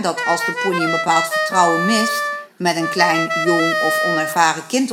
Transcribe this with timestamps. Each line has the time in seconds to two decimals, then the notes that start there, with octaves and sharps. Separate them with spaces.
0.17 B4
0.23 A#4
0.39 A#4
0.56 B4
0.72 C5
0.80 F5
0.87 E5
1.09 E5
1.31 D#5
1.52 D5
2.81 D5
2.98 D#5
3.13 E5
3.30 E5
3.46 D#5
3.60 E5
3.72 D#5